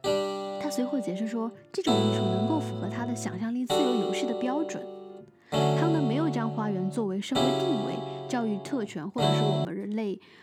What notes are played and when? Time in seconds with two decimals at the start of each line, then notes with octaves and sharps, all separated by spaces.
0.04 G3 D4 G4
1.87 A2 F#3 B3 E4 A4
3.70 G3 D4 F#4 A4
5.52 D3 F#3 A3 C#4
7.35 C#3 F#3 C#4 E4 G4
9.18 D3 F#3 A3 E4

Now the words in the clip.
他随后解释说，这种艺术能够符合他的想象力自由游戏的标准。康德没有将花园作为社会地位、教育特权，或者是我们人类，